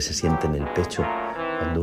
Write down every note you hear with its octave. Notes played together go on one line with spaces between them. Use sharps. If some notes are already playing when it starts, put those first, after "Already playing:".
A#2 E3 F#3 G4
B1 G2 B2 E3 G#3
A#2 F#3 A3 C#4 F4 A#4
D#3 E3 C4